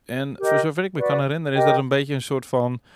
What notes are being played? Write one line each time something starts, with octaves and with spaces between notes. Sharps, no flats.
G4 A#4 D#5
F#4 B4 D5
G4 A#4 D#5 G5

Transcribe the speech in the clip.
En voor zover ik me kan herinneren is dat een beetje een soort van...